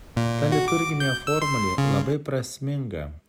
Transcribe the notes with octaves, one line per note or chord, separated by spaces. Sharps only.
A#2
F#4
D6
G6
E6
C6
C#3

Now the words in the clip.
Ta liturginė formulė labai prasminga,